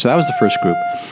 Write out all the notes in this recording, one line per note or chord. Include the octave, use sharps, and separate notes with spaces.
F5
F#5
F5